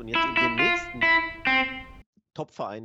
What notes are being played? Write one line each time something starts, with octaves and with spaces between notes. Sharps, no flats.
E4
E4
F4
E4
C4